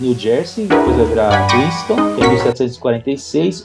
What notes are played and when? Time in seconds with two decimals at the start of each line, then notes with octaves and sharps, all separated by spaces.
0.70 D4 E4 F#4 G#4 A#4 B4
0.87 D#2
1.30 G2 D5 F#5 G#5 B5
1.49 G5 B5 C#6 D6 A#6 D#7
1.98 G#3 D#4 D#5
2.20 A1 C#4 F#4 A#4 C#6 B6